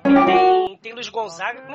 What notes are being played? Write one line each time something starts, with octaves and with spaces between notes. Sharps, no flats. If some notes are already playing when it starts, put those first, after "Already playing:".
C#4
G4
F#4